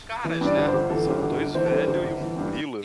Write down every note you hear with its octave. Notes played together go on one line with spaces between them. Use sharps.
E3
G2
D5
G1
C5
G1
E3 A4
G2
G1
G1
E3 C5
A4
G2 C5
G1 C5
G1
E3
G2